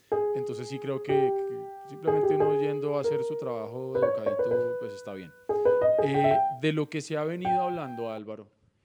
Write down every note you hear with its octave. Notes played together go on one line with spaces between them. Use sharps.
G#4
G4
G#4
G4
G#4
A#4
B4
C#5
C#5
B4
B4
G#4
B4
D#5
G#4
G5
E5
G5
G5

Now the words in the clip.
Entonces sí creo que, que simplemente uno yendo a hacer su trabajo educadito, pues está bien. Eh, de lo que se ha venido hablando, Álvaro,